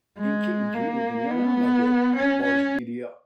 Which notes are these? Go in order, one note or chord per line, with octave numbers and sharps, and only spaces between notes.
G#3
A#3
B3
C#4
C#4